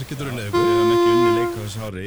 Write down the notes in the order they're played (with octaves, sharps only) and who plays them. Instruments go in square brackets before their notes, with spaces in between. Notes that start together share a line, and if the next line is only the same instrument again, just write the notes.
[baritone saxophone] F4